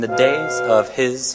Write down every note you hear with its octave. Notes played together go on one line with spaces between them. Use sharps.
B2 F5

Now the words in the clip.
the days of his